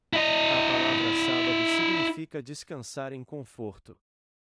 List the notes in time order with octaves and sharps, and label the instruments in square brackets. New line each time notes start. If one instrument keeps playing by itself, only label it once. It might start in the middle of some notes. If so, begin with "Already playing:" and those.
[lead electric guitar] E4 D#5